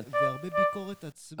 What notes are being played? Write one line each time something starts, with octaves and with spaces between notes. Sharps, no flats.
D5
D5